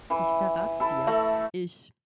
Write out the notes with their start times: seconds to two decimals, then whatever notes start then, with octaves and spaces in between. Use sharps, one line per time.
0.10 E3
0.80 E4 A4
1.07 A3 E5